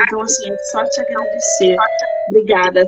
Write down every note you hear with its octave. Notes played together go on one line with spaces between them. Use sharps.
C5
D5
C#5
D5
D#5
E5
F5
E5
D#5